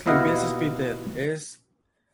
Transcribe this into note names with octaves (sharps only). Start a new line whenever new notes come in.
D#2 B2 E4 D#5 F5 F#5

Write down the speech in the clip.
que empieces, Peter, ¿es